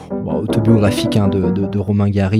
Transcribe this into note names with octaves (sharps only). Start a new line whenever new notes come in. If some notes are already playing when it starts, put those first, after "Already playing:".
Already playing: E1
G3 B3
G3 B3
C#2 C#3 E3 A#3 C#4
A#3 C#4
B3 D4
E4
B3 D4
G3 B3
F#3 A#3
G3